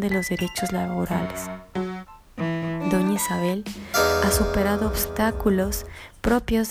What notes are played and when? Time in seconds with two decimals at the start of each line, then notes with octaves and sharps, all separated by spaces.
0.11 B6
0.39 F7
0.58 F5
1.11 F#2
1.75 F#3
2.37 E3
2.82 D4
3.17 B5
3.94 E2 D#4 A4 D5 F5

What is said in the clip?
de los derechos laborales. Doña Isabel ha superado obstáculos propios